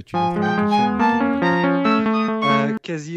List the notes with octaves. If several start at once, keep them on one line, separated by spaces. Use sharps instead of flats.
F3 G#5
G#3
G5
G#3
G#5
B3
A#3 A5
C#4
F3 A#5
C#4
A3 E6
A3
D#6
A3
C#6
A3